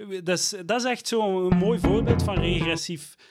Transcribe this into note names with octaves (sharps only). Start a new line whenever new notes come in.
F3
F#1 D2 C#4
F2 B2 D3 E3
F#1
E3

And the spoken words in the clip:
Dat is, dat is echt zo'n mooi voorbeeld van regressief